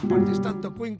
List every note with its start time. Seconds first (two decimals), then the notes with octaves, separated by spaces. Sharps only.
0.03 G3
0.10 F#3
0.17 G3